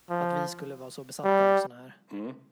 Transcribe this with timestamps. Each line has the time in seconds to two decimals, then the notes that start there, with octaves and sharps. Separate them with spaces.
0.10 F3
1.24 G3